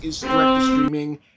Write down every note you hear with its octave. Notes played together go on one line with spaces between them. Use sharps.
C4